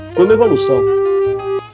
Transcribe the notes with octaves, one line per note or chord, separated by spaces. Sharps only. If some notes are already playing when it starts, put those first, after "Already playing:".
A#4
G4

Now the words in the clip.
foi uma evolução.